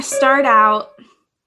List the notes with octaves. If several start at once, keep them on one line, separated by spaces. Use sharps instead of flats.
C#5 D5